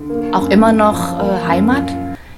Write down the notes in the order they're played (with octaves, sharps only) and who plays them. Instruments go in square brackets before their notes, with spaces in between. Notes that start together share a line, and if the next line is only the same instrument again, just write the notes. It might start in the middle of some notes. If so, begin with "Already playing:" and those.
Already playing: [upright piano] D3
A#3
F#2
F4
F3
A#3
F#2
F4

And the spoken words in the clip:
auch immer noch äh, Heimat.